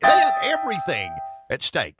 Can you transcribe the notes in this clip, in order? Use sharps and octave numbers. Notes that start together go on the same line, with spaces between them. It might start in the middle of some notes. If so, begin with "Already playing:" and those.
E5 G5 D#6 A6